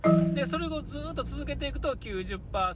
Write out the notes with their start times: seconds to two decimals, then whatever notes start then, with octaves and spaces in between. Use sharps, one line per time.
0.04 E3 F#3 E4 D#5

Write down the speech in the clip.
で、それをずっと続けていくと90%、